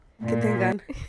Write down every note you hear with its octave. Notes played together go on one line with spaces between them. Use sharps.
A#2